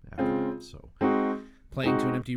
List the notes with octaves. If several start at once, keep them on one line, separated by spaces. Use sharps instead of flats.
C#3 G#3 C4 F4
G#3 C4 D#4 F#4
G#3 C4 D#4 F#4